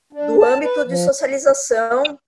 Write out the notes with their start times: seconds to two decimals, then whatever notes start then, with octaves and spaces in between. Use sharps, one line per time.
0.13 D4
0.40 A5
0.64 B4
0.88 F3